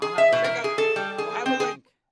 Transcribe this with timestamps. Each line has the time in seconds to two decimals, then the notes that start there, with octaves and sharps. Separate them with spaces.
0.02 G#4
0.18 E5
0.32 B2
0.44 A#4
0.64 G#4
0.78 A4
0.96 G3
1.18 G#4
1.46 C4
1.60 G#4